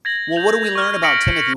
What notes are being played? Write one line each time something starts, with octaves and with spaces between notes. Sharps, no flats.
G#6 A#6 F#7
G6 F7
C#6 F6 G#6
C#6 A#6 B6 C#7 D7 F#7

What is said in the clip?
Well, what do we learn about Timothy?